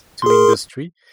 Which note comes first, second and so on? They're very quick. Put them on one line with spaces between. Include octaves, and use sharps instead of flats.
C6 G#4 A#4